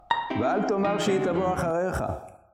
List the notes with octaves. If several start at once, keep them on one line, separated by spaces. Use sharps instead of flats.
A#5
C4 D#4 E4 G4
F3 D#4
C#3 G#3 C4 D4 F#4
F2 E3 G3
E2 C#3